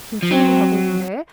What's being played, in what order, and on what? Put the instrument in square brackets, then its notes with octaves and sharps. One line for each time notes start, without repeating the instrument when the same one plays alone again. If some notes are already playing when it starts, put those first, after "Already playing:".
[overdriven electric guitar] F3
[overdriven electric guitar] F#3 [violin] C4